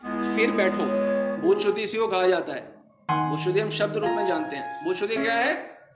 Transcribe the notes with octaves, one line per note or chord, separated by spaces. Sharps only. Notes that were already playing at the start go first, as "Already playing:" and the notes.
C#2 G#3 B3 E4
C#5
G#4
D#3 F#5 G#5 C6
F4 G#5 A#5
C#4 E5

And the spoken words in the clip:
फिर बैठो। भूत शुद्धि इसी को कहा जाता है। भूत शुद्धि हम शब्द रूप में जानते हैं। भूत शुद्धि क्या है?